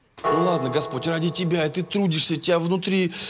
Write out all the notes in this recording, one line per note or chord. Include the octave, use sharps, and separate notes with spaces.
D#3 E3 F#4 G#4 A4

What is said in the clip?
ну ладно, Господь, ради Тебя, ты трудишься, тебя внутри,